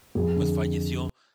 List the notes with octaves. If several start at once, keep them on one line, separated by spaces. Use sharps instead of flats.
F2 G#4
D3